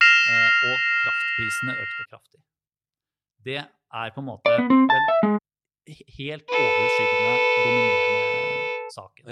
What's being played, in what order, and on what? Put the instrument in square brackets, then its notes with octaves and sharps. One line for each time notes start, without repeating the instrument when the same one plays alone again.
[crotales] F6 A#6 C7 E7 F7
[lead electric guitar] D5
B3
C4
A5
E5
G#3
[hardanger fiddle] A4 B4